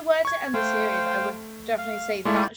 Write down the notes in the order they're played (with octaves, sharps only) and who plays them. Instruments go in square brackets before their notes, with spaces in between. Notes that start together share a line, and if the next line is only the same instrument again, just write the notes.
[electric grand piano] C#6 G#6
[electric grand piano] A3 [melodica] C5 F5 G5
[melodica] F5
[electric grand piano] G#3 A3 E4 [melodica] F4 D5 C#6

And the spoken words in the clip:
were to end the series, I would definitely say that